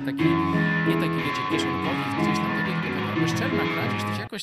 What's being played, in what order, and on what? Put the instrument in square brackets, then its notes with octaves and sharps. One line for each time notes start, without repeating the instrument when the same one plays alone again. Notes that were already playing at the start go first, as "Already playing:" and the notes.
Already playing: [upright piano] C#3
[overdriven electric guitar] F#2 [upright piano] E3 C#4 E4
[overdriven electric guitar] E2 [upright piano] G#3
[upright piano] B3 E4 G#4
[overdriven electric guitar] F#2 [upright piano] B2
[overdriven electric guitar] F#2 [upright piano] B3 E4 G#4
[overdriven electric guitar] G#2 [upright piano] C#3
[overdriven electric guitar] F#2 [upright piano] E3 G#3
[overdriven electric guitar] E2 [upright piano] G#3
[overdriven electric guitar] E2
[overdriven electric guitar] F#2 [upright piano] B3 F#4
[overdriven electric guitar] G#2
[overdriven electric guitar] B2 [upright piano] E3
[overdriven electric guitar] G#2
[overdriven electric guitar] F#2 [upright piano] B3 E4 G#4
[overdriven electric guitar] G#2
[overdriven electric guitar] G#2 [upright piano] B2